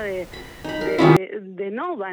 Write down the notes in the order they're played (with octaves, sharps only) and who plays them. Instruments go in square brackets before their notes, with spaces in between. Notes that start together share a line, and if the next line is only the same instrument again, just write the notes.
[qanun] B5
D#4 B5
A#4
[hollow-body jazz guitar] D#3 C#4 E4 [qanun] F4 G4